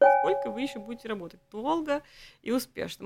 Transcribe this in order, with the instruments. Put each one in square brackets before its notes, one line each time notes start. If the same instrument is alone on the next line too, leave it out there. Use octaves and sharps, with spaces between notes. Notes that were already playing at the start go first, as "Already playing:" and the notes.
[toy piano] C#5 G5 G#5